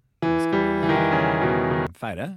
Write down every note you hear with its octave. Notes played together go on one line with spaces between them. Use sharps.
E3
G3
E3
D#3
E3
C#3
B2
D#3